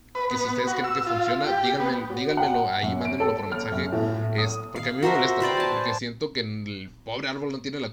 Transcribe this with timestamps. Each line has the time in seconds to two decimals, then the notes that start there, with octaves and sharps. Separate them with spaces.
0.15 B4
0.31 B3
0.67 F#4
0.84 E6
1.07 F4
1.47 G4
1.80 B3
2.10 F#4
2.37 F#5
2.83 F#2
3.05 D7
3.20 A4
3.52 F6
3.72 F#2
3.92 A2
4.38 D#6
4.76 F5
5.02 F#4 A#4 C5 E5
5.40 B4 C5 D5 G5
5.57 G#5 A5